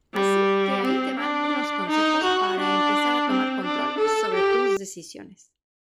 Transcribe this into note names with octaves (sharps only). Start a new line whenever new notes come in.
G3
C4
D4
D#4
F#4
D4
C4
D4
A4
G4